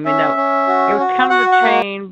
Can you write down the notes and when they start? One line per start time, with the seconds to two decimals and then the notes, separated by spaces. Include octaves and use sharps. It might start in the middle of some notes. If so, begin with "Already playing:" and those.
0.05 C#4 E5
0.37 C#4
0.67 F#4
0.99 F#4
1.30 F#4 F#5
1.52 F#5
1.62 A#3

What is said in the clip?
mean, that it was kind of a chain,